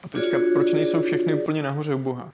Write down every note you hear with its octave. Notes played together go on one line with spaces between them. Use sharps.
D4 F4 F#4 G#4 C#5 D5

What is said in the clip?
A teďka proč nejsou všechny úplně nahoře u Boha?